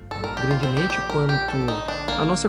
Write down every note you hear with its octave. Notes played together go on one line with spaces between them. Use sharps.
A4
A#4
G4
F4
C4
G4
G4
A#4
G4
A4
D#4
D4
A#3